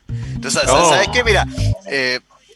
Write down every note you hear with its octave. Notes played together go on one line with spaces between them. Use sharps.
A#2
C2
A#3
A1
D3
D#2
C2
C4
G#1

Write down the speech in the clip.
Entonces, No. ¿sabes qué? Mira, eh,